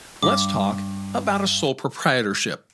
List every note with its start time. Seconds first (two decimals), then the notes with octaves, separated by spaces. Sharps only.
0.23 G2 D6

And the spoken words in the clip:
let's talk about a sole proprietorship.